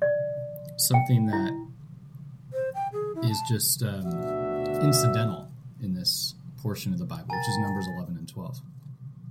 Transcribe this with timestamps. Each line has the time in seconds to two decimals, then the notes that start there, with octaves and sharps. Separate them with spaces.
0.02 D5
0.94 G5
1.33 E4
2.53 C5
2.74 G5
2.92 G#4
3.15 E4
3.29 A5
4.05 D2 B2 D4 F#4 E5
7.30 A#4 G5 G#5 A#5 A6